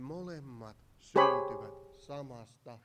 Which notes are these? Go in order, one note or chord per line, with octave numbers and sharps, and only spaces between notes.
G4 G#4 C5 C#5 B5